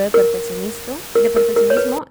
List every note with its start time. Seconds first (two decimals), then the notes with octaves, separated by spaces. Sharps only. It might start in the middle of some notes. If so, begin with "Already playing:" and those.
0.14 A#4
1.15 A#4
1.37 A#4
1.56 A#4
1.70 C#5
1.77 B4